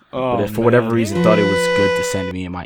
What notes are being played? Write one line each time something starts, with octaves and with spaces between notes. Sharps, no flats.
F3 B4